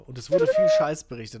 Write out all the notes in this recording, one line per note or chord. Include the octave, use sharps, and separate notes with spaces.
C#5
A#4
C5
D#5